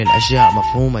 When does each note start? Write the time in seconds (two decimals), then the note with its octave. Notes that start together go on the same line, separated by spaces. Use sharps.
0.06 A#5
0.37 A5